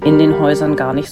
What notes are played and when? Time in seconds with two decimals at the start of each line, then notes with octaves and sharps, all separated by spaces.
0.02 G3 A#4
0.34 G3
0.65 G3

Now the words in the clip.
in den Häusern gar nicht